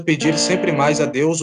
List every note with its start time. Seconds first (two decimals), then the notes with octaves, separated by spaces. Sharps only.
0.21 A#3 D4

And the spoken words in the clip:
pedir sempre mais a Deus